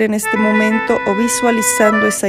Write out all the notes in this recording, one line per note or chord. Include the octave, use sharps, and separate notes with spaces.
A4
B4
B4
A4
B4
E5
D5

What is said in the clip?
en este momento o visualizando esa